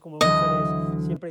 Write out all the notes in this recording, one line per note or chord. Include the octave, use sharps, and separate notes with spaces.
D2 E3 F#3 D#5